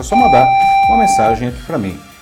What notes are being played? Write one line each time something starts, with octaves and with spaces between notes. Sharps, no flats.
G5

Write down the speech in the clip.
É só mandar uma mensagem aqui para mim.